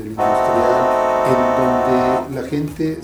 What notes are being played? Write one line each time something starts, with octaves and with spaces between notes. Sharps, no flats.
A3 B3 C4 D#4 F#4 A4